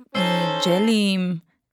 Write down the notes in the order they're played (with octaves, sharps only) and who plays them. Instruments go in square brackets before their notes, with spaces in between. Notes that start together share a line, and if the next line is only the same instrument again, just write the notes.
[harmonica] C#4 [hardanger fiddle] D#4 A4 [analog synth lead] C5 [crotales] E6 C7 G7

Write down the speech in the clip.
אה, ג'לים,